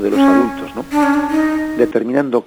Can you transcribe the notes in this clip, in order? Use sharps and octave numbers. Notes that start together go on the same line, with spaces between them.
C#4
D4
C#4
D4
D#4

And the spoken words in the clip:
de los adultos, ¿no? determinando